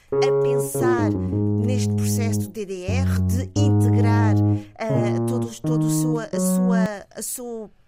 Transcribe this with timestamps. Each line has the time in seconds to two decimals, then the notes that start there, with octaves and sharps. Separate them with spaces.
0.12 C#3
0.74 C#3
0.81 A#2
0.98 G#2
1.15 F#2
1.32 G#2
2.88 F#2
3.56 G#2
4.90 C#3
4.95 A#2
5.64 D#3
6.33 F#3